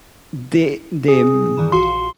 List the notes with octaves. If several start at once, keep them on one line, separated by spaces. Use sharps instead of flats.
G#4
G2 D#3 E3
A#1 F#4 F5 C6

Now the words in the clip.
de, mm,